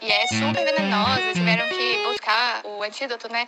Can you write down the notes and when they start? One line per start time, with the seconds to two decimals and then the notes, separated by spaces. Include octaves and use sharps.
0.10 F#5
0.32 A2
0.55 C#5
0.78 G3
1.05 G2
1.17 F#4
1.35 F3
1.60 D#5
1.71 F#4
1.93 G#4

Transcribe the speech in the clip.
E é super venenosa, tiveram que buscar o antídoto, né?